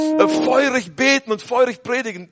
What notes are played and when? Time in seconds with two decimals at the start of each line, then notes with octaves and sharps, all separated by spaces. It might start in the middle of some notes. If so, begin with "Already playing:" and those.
Already playing: D#4
0.29 F2 D#3 G3 A#3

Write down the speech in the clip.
äh, feurig beten und feurig predigen.